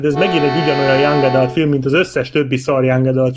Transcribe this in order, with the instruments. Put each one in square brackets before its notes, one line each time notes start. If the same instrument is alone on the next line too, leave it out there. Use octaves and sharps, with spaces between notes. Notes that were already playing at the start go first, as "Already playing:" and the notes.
[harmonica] A3 F#4 A4